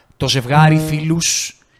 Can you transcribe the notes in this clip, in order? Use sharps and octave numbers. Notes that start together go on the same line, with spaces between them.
D#3